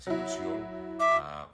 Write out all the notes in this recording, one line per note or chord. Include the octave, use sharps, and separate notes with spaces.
F#3 E4
E5 D6